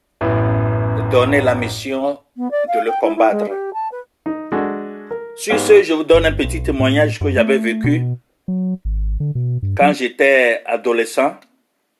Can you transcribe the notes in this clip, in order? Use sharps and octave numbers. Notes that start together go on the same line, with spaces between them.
A1 F#2 B3 E4
B3
D5
F5
G5
E4
E4
G#3
G4
A5
B4
D#4
G#3 D4 F#4 A4
A#4
G#2 B3 G4 C#5 F5
G1
B1
A2
F#2
A3
B2
F#3
G#1
D3
B2
G2
F#3